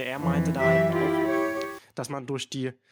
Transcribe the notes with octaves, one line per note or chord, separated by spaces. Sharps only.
F2 E3
F#2 E3 F#3 G4 E5
E4 F4 G4
G4 C#5